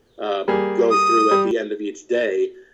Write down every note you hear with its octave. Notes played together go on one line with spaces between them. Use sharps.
G3 A#3 G#4
D#6
G3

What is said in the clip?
um, go through at the end of each day